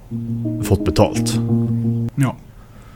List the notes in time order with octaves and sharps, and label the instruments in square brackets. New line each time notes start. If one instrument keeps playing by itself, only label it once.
[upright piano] A#2
A#2
D#4
G#3
D#4
D#4
A#2
A#2
A#2
A#2
A#2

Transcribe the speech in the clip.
fått betalt. Ja.